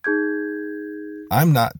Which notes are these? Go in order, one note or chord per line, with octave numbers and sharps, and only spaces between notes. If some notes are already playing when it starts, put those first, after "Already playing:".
D#4 G#4 G6 G#6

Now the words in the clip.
I'm not